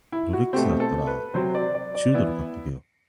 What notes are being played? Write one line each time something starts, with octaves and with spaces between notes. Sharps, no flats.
E4
F#4
B2 A3 C4 G4
A4
B4
C3 F#3 C4 C5
D5
D5
D5
E3 B3 E4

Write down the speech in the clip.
ロレックスだったら、10ドル買っとけよ。